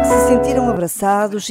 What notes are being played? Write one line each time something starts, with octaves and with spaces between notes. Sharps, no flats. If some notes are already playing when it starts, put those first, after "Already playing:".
Already playing: C#2 C#3 B3 E5 F#5
B4 B5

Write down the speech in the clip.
que se sentiram abraçados